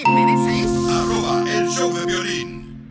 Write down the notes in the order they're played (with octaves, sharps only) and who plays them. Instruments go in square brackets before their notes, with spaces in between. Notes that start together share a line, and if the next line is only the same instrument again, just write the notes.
[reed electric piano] C#3 A3 C4 [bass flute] F4 [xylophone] A#5